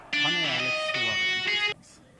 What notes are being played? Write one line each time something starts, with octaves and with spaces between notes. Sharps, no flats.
D4
E3
D#5
F#4
G#4